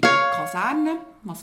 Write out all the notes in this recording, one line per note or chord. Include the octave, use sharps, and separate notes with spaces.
C#5 F5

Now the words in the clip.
den Kasernen, was